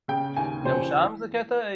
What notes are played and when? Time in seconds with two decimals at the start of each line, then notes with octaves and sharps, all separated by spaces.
0.08 C#3 G5
0.36 D#2 G#5
0.65 C#3 C5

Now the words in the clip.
גם אה, שם זה קטע,